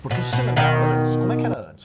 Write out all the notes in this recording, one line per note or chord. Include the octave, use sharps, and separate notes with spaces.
B2
B2
B2 D#3